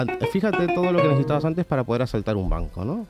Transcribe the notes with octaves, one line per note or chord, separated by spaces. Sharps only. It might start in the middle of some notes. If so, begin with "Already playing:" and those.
F#4
A#4
F#4
F4
F#4
C#2 C3 D#3 A#3 C#5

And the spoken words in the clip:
fíjate todo lo que necesitabas antes para poder asaltar un banco, ¿no?